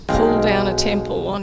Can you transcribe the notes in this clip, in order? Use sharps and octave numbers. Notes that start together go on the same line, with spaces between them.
B1 G#3 F5 G5